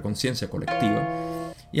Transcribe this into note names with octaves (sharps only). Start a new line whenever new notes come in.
E3 F4 C#5